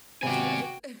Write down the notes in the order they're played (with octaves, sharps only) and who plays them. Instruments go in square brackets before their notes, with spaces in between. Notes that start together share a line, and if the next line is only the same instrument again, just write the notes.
[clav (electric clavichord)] G#1 C3 B3 [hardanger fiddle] F#4 G5 [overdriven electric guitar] D5 G#5